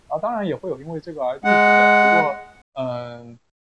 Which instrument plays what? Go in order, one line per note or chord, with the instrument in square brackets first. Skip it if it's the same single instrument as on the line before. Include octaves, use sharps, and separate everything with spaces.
[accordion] G#3 F#5